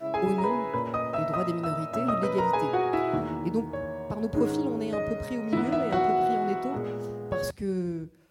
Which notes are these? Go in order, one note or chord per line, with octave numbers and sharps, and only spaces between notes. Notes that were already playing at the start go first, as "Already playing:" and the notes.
Already playing: C#3 G#3 C#4 E4 E5
G#4 G#5
A#5
B4 B5
A#2 A#3 C#4 B4 B5
D#5 D#6
E5 E6
D#5 D#6
E5 E6
B2 A#3 C#4 E5 E6
D#5 D#6
B4 B5
A#4 A#5
G#4 G#5
F#4 F#5
E4 E5
E2 D#3 A#3
C#5
G#2 D#3 G#3 C#4
D#5
G#2 E3 B3 E4 E5
E4 E5
F#4 F#5
A#2 G#3 B3
C#5